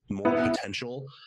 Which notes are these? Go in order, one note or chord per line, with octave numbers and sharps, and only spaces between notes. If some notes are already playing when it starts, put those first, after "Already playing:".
B3 E4